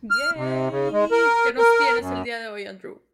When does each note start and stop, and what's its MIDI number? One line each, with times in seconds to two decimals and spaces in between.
0.11 0.30 89
0.37 0.68 48
0.70 0.88 49
0.93 1.05 56
1.11 1.49 70
1.58 1.98 70
1.99 2.22 42